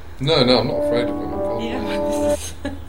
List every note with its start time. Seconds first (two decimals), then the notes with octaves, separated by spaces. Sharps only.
0.63 D3
0.80 E4
0.93 G#2
1.07 F#4
1.31 G3
1.47 G#4
1.58 E4
1.72 G#2
1.84 D4
2.01 F#4
2.16 D3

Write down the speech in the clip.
no, no, I'm not afraid of women. God. Yeah, but this is.